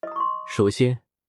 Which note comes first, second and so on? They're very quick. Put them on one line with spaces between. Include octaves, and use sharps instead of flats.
D#5 D#6 A#5 C#6 C6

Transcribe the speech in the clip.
首先，